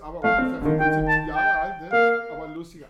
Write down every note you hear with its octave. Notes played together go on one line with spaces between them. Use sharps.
A3 F5
C4
D3
D#3
D#3 G5
A5
G5
A#3 F5